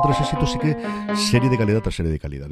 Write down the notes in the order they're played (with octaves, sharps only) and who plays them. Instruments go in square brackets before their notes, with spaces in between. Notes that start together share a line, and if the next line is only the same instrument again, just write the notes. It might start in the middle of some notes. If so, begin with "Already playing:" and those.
Already playing: [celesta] C5 F5 G#5 C6
[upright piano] C4
C4
B3
A#3
G#3
G#3
G3